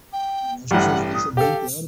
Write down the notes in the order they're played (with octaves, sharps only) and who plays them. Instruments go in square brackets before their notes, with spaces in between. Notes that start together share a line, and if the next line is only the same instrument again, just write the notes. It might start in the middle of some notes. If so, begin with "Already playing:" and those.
[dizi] G5
[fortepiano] A1 G2 [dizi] F#5
[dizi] D#6
[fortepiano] G4 A4 [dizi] F5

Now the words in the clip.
Acho que você já deixou bem claro.